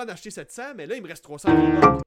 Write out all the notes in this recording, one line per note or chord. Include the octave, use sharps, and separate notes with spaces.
E2 D#3
C#2 F3 D6